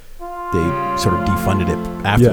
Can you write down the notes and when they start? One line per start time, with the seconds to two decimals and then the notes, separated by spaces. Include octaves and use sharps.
0.22 F4
0.59 C#3 G3
1.04 F2 A3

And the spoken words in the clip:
they sort of defunded it after Yeah.